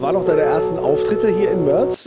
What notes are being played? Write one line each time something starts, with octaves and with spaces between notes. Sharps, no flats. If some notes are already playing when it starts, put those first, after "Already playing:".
Already playing: B2 F#3
A4
A4
B2 F#3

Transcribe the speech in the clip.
waren auch deine ersten Auftritte hier in Mörz?